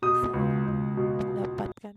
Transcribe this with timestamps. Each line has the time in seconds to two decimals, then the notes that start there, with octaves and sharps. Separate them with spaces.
0.02 B2 D#6
0.34 C#2
0.66 C#2
0.97 B2
1.28 B2